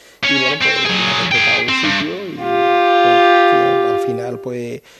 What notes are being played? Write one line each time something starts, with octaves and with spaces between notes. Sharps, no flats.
C#4 C#5
C4
F#3 G#4
G#4 G5
C4
G2
F4 G4